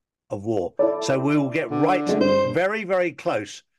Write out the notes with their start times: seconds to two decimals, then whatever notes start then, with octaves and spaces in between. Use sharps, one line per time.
0.79 E4 A4 D5
1.70 D3
2.07 F2 G#3 A3
2.20 G2 C5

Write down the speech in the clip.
of war. So we will get right very, very close